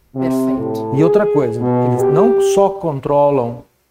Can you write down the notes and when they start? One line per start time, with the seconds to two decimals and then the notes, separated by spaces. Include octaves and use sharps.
0.15 C3
0.57 A2
0.97 G#4
1.60 B2
1.98 G4